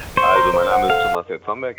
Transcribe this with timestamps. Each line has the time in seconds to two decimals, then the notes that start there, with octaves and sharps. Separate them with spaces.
0.17 C5 C#6
0.36 A#5
0.54 C5
0.72 F#5
0.90 A4 F5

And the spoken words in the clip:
Also mein Name ist Thomas Jatzombeck.